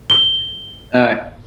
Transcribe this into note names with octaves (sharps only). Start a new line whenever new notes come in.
G7